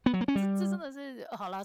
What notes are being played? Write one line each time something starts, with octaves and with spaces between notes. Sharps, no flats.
B3
F#3
A#3
C#4
G3